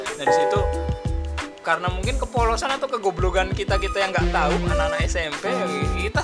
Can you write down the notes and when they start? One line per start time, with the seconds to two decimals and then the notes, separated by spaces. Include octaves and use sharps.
0.26 B4 D5 G#5 A#6
3.73 D#6
4.20 F3
4.70 D5
5.44 B2 F#3 C4 G#4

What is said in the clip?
Nah di situ karena mungkin kepolosan atau kegoblogan kita kita yang nggak tahu anak-anak SMP kita